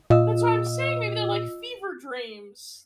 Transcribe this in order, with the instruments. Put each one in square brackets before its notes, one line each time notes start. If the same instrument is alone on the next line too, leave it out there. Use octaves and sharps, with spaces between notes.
[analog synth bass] A#2 [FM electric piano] F4 D#5 E6